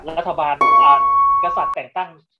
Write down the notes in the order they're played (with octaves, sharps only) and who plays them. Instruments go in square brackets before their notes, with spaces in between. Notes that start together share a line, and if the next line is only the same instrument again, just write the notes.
[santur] C#6